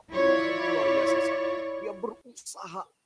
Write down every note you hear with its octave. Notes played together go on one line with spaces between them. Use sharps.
E4 F4 C#5 D5